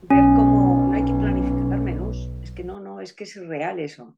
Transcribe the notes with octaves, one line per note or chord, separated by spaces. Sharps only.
B1 C#4